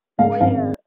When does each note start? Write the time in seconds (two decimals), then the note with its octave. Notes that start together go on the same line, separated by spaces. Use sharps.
0.19 G#2 F5
0.41 G#1 F5